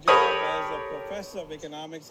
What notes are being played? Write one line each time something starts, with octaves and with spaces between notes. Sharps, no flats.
G4 A4 A#4 C#5 B5 D#6